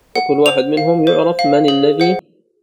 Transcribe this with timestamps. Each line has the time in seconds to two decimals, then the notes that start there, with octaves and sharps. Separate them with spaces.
0.16 F#5
0.46 C5 F7
0.77 F5
1.07 C5
1.39 F5
1.68 G#4
2.00 C5 F#5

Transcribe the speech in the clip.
فكل واحد منهم يعرف من الذي